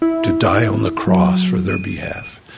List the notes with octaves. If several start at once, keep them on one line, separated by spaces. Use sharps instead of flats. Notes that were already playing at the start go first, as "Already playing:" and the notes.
E4
F#3
D#7